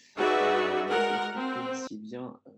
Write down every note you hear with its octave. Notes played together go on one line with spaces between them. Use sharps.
D#4 F#4 G#4 B4 D5 E5
G#3 A#4 F#5
C4